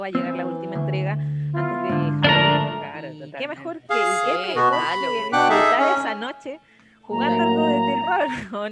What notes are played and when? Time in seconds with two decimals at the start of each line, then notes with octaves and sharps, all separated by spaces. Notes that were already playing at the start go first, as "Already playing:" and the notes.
0.15 E3 C4
0.75 D2
1.55 B3 E4 F4
1.90 G#2 D3
2.24 A#1 F3 A3 D4 A#4 A#5
3.90 G#4 F5
4.56 B2 B3 F#4
4.72 B5
5.33 B2 D4 F#5 G5 D6 F#6
5.50 D#4 G#4 A4 E5
5.79 C#4
7.11 A2 F#3 A#3 A#5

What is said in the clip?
va a llegar la última entrega antes de Halloween. Claro, y qué mejor que, y qué mejor que disfrutar esa noche jugando algo de terror.